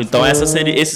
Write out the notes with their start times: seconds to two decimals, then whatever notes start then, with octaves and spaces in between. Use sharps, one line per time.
0.15 D3
0.43 D#3